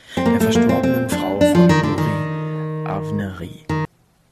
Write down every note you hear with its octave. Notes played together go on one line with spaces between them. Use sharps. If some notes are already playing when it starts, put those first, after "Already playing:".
C4
A#3
A3
A#3
C4
C4
D4
D4
F3
D#3
D3
D#3
D#3